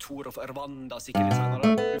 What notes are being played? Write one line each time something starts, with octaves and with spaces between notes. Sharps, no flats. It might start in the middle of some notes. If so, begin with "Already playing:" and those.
G2
B2
A3
B3